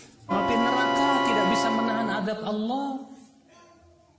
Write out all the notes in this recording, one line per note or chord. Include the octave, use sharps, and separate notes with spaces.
C3 C#4 F4 F#4 F5 B5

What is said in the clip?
api neraka, tidak bisa menahan adab Allah.